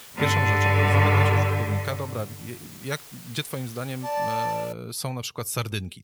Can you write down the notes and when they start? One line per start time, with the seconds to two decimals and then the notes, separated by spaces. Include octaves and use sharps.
0.16 G2 D3
4.03 D5 A5